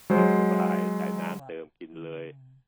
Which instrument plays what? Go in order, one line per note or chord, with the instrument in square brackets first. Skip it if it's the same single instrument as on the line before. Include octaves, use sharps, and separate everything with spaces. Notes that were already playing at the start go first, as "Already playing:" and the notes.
[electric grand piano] F#3 G#3 C5